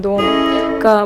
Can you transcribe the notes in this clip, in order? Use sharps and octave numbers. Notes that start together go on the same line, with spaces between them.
C#4 E4 G#4 A4 D#5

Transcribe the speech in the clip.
doma, ka